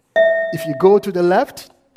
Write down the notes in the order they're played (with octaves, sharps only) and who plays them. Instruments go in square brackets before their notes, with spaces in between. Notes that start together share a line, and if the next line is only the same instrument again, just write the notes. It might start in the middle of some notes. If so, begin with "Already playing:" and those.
[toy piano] E5